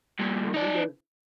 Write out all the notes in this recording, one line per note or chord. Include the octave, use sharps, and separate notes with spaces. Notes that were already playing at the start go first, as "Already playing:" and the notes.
G2 A#2
D#4 D5